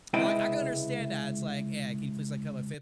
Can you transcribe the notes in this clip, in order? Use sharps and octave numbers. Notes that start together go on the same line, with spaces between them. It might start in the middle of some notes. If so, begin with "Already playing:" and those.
C#2 C3 G#3 E4 B4 G5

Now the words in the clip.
And like, I can understand that. It's like, yeah, can you please like cut my face?